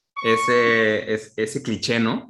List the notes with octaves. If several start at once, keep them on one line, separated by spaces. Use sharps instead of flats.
C#6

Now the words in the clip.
ese, ese cliché, ¿no?